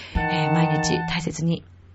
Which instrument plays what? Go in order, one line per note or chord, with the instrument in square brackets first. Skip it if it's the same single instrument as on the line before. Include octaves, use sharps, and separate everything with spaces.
[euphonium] D#3 [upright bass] E3 [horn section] F#5 A5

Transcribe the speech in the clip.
えー、毎日大切に